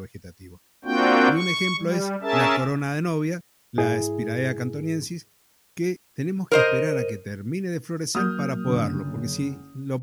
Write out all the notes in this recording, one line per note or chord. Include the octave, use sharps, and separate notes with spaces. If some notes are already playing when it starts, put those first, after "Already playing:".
A#3 C4 D4 F4 F#4 G5
C#6
G3
C#4 G#4 A#4 E5 A5
G#2 E4 G#4
A#4 C5 D#5
F#3 A#3 D#6 F6 G6
F#1 D3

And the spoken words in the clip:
vegetativo. Y un ejemplo es la corona de novia, la Spiraea cantoniensis, que tenemos que esperar a que termine de florecer para podarlo, porque si lo